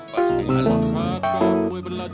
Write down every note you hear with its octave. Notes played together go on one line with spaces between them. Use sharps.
F4 G4
C3 E6
E2 C#3 A3
E5 G5 C#6
F#3 A#3 E4 A4